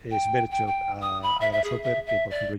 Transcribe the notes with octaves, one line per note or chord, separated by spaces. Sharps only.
G5
G5
G5
D#6
B5
E5
E5
G#4
E5
E5
D5